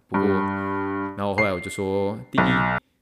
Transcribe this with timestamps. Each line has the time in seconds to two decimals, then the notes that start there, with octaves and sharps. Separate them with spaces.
0.14 G2
1.38 C7
2.38 B1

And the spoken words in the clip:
不过，然后后来我就说，第一，